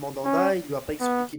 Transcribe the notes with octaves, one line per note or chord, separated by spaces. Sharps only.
C#4
B3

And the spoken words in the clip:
Mandanda, il lui a pas expliqué